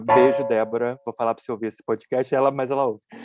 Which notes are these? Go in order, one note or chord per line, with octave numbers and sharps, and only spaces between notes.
C#5 F5 A5 B5